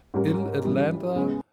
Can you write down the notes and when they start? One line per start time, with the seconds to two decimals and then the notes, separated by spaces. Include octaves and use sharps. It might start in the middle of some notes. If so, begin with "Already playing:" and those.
0.14 G#2 G3 C#4 G4 A#4
0.65 C#3 E3 G3
1.16 C#3 G#3 B3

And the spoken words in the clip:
In Atlanta,